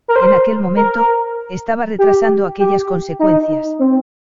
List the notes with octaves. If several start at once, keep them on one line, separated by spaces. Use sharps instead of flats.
A#4
C5
A#4
G4
G4
D#4
C4